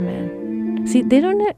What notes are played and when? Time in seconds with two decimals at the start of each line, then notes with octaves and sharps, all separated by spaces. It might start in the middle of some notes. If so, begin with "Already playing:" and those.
Already playing: G3 F4 A#4 C5 D5
0.18 D4
0.42 A3 E4
0.66 F4
0.90 F4